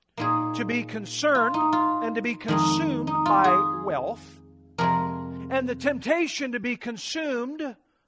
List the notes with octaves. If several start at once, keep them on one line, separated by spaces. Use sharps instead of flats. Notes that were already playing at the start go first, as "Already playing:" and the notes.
A#2 A#3 D#4 G#4
F4
D#4
F4
F2 D#3 G#3 D#4
D#4
F4
G#4
F2 C3 G#3 A#4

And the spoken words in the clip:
to be concerned and to be consumed by wealth, and the temptation to be consumed